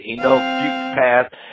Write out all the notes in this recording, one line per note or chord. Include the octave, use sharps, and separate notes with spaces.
C4 F5